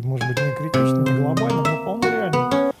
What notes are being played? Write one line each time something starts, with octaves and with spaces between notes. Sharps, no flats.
G#5
C5
C3
C5
D#5
A#3
E5
F#4
B3
C#4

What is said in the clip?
Может быть, не критичным, не глобальным, но вполне реальным.